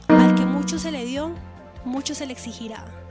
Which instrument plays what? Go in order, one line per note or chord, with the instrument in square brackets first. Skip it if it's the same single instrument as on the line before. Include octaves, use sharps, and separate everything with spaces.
[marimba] F#3 [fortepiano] A#3 B3 [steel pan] D#4